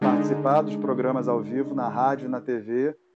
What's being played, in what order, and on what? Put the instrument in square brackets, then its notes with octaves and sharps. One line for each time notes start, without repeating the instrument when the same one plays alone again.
[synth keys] D3 G#3 D4 D#4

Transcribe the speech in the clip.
participar dos programas ao vivo na rádio e na TV,